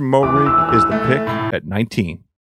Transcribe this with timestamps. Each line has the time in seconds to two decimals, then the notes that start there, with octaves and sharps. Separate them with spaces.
0.23 E3 D6
0.46 E6
0.58 E3
0.69 E6
0.91 A3
1.27 A2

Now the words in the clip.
Moehrig is the pick at 19.